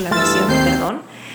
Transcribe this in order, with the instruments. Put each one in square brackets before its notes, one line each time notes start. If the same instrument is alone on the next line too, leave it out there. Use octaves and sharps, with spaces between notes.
[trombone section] G2 E3 [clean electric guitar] A3 F4 [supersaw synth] E6 A6
[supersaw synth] D#2 G6 C7 [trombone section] C4